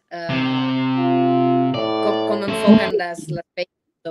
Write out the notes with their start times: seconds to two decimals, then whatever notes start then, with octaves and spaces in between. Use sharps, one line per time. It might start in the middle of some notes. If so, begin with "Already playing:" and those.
0.30 C3
0.97 F4
1.74 A2 D5
2.48 A3 C#4 E5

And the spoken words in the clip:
Eh, com, com enfoquen les, les feines?